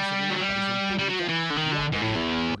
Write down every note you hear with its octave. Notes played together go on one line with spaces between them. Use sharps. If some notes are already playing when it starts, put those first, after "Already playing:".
Already playing: G3
F#3
G3
G3
F#3
F3
E3
D3
D#3
D3
G#2
A2
E2